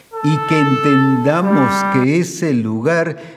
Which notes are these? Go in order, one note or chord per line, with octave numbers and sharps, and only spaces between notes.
A4
G3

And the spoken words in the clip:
y que entendamos que ese lugar